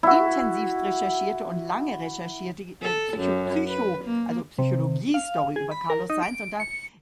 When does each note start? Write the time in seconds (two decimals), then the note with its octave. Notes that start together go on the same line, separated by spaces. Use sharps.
0.03 E4 F#4
2.82 A4
3.17 F#2
3.68 B4
4.04 A#3
4.59 C3
5.14 F5
5.56 G#4
5.71 B5
5.90 A#4
6.10 D#4
6.23 D7
6.60 C#7